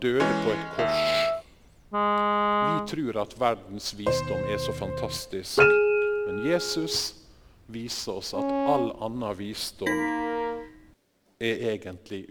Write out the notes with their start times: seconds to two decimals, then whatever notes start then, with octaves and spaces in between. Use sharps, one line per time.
0.20 E3 G#3 C#4
0.79 D#2 E5
1.93 G#3
4.06 D#2 B2 D#3 C5
5.57 G#4 F6 D#7 E7
8.35 C#4
9.86 A#3 D#4 A#4 A#6 B6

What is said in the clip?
døde på et kors. Vi tror at verdens visdom er så fantastisk. Men Jesus viser oss at all annen visdom er egentlig